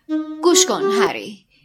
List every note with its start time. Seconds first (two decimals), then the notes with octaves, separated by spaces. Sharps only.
0.08 D#4
0.51 F#4
0.80 G4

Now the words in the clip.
گوش کن هری.